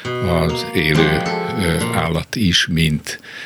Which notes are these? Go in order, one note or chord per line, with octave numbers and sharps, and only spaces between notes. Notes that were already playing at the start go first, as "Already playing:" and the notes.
B2
A#3
F3 G#3 F#4 G4
A4
A#2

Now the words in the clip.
az élő állat is, mint